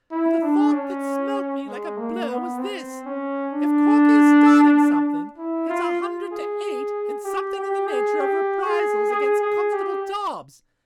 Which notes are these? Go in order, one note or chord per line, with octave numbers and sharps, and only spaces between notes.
E4
D4
C#4
G#3
A#3
B3
C4
C#4
D4
E4
F4
F4
G#4
G4
G4
G#4
G4
G#4
G#4
G#4
G4